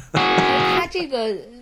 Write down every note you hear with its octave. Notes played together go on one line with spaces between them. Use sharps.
F#4 G#4